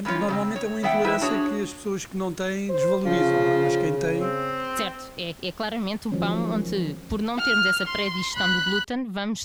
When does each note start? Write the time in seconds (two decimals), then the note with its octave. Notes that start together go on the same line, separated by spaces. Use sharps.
0.05 E3 G3 C#4 F4 C#5
0.28 C#3 A#3 C4
0.56 C#5
0.83 E3 B3 E5 F#5 G5
1.04 A2 E3 E4 B4 C5 E5
1.21 D4 F#4 G#4 C#5
2.70 C5
3.05 C#3 F3
4.20 C4
6.12 D#3 F3 F#3 G#3 C#4
7.38 F6
7.87 C6
8.35 B5 F#6